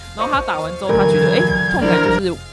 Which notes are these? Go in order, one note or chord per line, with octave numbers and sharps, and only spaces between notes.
C5 D#5 C#6
D2 G2 E3 F#3 A#4 G#6
F3 D4 E4 A#4 C5 D5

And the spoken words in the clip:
然后他打完之后，他觉得哎，痛感就是。